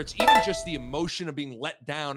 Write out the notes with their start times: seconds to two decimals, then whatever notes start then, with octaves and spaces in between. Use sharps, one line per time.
0.20 E5
0.28 A5
0.35 E5